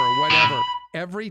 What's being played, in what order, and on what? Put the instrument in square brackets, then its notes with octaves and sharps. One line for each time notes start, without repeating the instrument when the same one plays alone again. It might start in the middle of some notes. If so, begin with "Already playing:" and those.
Already playing: [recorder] B5
[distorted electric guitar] A2